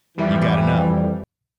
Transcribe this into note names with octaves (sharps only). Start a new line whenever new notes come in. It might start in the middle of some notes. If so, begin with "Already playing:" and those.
F2 E3 G3